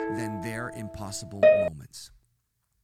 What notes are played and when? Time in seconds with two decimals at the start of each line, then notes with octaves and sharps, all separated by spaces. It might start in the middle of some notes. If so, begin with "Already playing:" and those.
Already playing: E4 A4
1.43 D#5